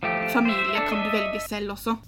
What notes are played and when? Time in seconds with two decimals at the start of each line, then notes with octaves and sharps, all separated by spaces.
0.03 F3 A3 G4
0.45 C5 E5
0.75 D4 A4
0.92 D#5 E5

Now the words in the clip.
familie kan du velge selv også.